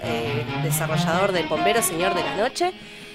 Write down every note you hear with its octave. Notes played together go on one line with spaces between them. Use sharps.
A#2
B2
C#3
D#3
F3
F#3
D#4
F4
F#4
F4
D#4
C#4